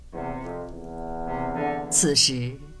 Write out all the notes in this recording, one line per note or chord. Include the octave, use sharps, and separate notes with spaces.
E2 C3
F2
E2
C3
D3
E3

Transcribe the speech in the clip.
此时